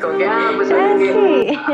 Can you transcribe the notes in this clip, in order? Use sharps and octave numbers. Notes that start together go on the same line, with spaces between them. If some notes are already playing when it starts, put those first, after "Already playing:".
Already playing: G3 C4 D#4
G4
A4